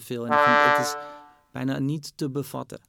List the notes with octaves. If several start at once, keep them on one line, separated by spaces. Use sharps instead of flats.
D3